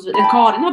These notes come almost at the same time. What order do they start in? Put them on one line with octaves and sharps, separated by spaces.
B5 G5 A5